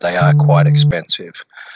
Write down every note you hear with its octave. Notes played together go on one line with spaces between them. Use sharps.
D3